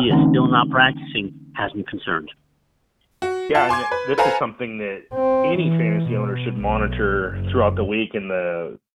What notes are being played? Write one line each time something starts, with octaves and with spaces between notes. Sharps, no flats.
D3 E3 A3 C4 C#4 D#4
F#4
F4 A5
G#5 C6 D6 G#6
B4
A4 B4 C5 F5 G#5 A#5
C4
E3
B2
B1
F#1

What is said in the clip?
he is still not practicing has me concerned. Yeah, and this is something that any fantasy owner should monitor throughout the week in the